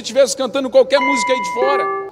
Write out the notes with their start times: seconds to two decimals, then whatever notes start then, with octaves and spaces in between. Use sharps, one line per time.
0.97 B5 C7
1.62 G4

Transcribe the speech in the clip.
estivesse cantando qualquer música aí de fora,